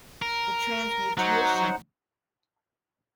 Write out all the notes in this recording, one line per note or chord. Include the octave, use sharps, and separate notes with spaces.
A#4
F#3 D#4 C5 F#5